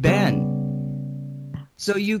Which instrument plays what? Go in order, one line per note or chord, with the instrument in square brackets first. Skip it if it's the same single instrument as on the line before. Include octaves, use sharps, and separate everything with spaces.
[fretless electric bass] C#3 G3 B3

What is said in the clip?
been. So you